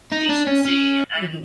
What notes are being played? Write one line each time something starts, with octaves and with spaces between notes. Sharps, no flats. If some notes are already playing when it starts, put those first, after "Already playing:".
D#4
D4
C#4
C#4